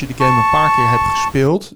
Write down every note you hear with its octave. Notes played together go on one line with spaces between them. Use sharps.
A5 C#6